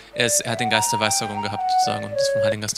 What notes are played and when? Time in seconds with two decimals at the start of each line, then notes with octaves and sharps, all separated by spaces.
0.14 D5
0.43 E5
0.57 F#5
0.72 A#5
1.00 G5
1.36 A#5
1.47 G5
1.57 F#5
1.85 D5
2.15 C#5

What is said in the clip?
er, ist, er hat den Geist der Weissagung gehabt sozusagen und ist vom Heiligen Geist